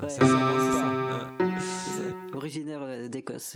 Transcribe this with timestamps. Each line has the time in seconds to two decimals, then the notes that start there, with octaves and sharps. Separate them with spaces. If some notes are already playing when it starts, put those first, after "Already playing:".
0.21 C3
1.40 F#3